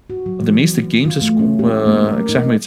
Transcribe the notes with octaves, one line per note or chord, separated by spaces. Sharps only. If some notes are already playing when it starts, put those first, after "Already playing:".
F#4
F#3
E3
B3
F4
A3
C#4
G4
A#3
A#4
D#4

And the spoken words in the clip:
De meeste games is, kom, uh, ik zeg maar iets,